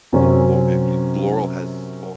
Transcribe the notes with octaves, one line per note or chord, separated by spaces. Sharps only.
F#2 C3 F#3 C4 C#4